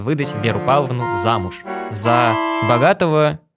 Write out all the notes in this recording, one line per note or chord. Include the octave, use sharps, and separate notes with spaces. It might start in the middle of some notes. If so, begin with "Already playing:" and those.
D3 F3
F4 A#5
G3 A#3 E4 F#4 C#5
E4 D5 A5 C6